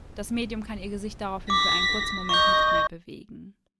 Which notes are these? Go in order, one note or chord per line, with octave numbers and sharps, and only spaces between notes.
D6 A#6 B6
D#5 C#6 G6 A#6